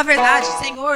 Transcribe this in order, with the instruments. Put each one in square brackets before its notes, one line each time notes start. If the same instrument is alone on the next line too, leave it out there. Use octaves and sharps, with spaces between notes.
[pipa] B3 F#4 B4
E3